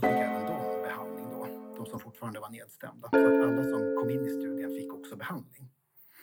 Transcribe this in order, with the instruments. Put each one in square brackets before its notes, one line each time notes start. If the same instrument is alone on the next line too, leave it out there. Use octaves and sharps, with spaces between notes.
[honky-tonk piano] A3 C4 D#5 F#5 B6
[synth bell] C#4 A4 C5